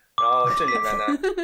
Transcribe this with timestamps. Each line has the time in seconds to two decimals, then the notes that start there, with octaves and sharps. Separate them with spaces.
0.18 D6
0.68 B6